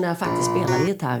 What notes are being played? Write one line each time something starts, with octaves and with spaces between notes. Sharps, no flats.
A#1
F#3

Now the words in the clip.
när jag faktiskt spelade gitarr